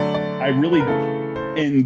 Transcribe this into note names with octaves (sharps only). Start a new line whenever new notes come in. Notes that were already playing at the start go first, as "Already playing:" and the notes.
Already playing: D3 F#3 A3 D5
D5
B4
A#4
C#3 E3 A3 A4
C5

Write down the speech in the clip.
I really, in